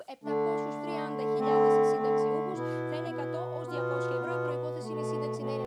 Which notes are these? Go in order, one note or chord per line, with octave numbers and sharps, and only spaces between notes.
D3 A3 D4
D3 A3
D3 A3 C4
D3 A3
B2 B3 E4
B2 B3
B2 B3 F4
B2 B3
B2 A3
B2 A3